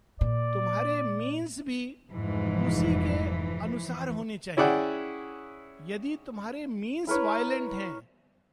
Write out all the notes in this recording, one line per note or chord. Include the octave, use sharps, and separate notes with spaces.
A#2 D5
F1 G#2 E3 F3
C#4 E4 G#4 D5 F#5 G5
E4 A#4 B4 C#5